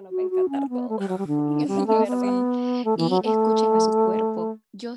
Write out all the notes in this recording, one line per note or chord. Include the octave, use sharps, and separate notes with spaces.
F#4
F#4
C#4
B3
A3
G3
F#3
G3
D3
G3
A3
B3
A3
E3
F#3
A3